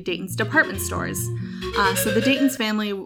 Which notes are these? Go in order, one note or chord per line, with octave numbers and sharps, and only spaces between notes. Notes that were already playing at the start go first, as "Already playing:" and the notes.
F3 A#3 C#4
A#2
G#4
G#3 C4 F#4
F#4
F2 F4
C#3 F#3 A#3
A#2
F#3 A#3
C2 F#4
A#4
A#2 F#3 C#4 A#4
C#5
A#2 C5
C#5
G#3 C#4
D#5